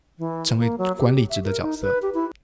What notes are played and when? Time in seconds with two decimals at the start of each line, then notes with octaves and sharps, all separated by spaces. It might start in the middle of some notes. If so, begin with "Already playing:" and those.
0.18 E3
0.58 A#3
0.78 F#3
0.98 G4
1.29 E5
1.44 A#4
1.62 D#4
1.82 B4
2.02 G4
2.14 E4